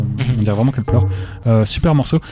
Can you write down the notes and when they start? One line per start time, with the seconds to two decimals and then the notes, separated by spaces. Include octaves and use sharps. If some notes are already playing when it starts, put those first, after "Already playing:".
Already playing: C3
0.88 F#2
0.95 G2
1.09 F#2